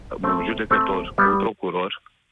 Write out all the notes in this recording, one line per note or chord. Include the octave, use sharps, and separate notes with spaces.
A3 C4
A3 C4
G3 B3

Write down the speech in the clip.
un judecător, un procuror,